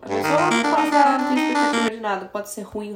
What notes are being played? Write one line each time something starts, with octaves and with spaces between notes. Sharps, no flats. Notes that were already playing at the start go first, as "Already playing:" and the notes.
G2
D#3
D#3
A#3
D4
D#4
D4
C4
D4
D#4
D4
A#3